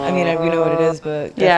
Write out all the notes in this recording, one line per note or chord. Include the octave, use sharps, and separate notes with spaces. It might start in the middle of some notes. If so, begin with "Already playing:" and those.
Already playing: C#3
E3